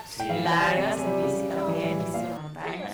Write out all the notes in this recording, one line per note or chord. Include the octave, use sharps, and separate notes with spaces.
G5
E3 F5
E3 G5
G3 G#5
C3
C3
G#5
G3
C#3
C#3
G3
E3
E3
E3
A#2 F5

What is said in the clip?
Sí. largas en bici también, bici de montaña.